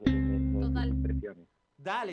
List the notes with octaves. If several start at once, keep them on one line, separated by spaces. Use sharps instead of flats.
C#2 C4